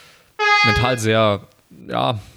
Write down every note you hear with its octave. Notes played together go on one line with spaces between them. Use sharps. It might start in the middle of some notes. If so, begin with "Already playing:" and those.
G#4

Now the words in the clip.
mental sehr, ja,